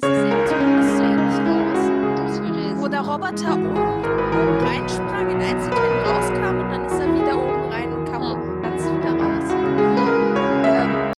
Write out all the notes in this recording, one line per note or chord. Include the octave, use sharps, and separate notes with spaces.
C#3 C#5
G#3
C#2 A#4
C#2
D#4
C#2 C#4
C#2
G#3 C#4
C#2
C#3 D#4
G#3
C#2 E4
C#2
C#2 F#4
C#2
C#3 G#4
C#2
G#3
E3
G#3
E3
G#3
G#2
G#3
G#3
E3 F#4
G#1
G#1 G#4
G#1
G#1 A#4
G#1 B4
E3 A#4
E3 C#5
B2 B4
B1
F#3
B1
F#3
B1
B2
B1
B4
B1 A#4
B1
B1 G#4
F#3
B2
B2
F#3
B1
E2 F#4
E2 E4
E2 G#4
D#3 F#4
D#3 G#4
F#3
E2
D#3
D#3
E2
E2
F#3
E2 F#4
D#3 E4
F#3
E2 E4
C#2 E4
C#2
C#2 F#4
C#3
G#3 G#4
C#3 B4
G#3 A#4
G#3
C#2 C#5
C#3
C#3 E5
C#2
G#3